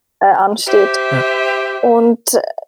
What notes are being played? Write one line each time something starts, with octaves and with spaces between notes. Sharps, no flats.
G4 C5 E5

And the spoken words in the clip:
äh, ansteht. Ja. Und äh,